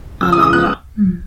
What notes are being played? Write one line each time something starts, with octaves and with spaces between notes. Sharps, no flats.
C#3 E6
D#6
G#3
D#6
B3 F#6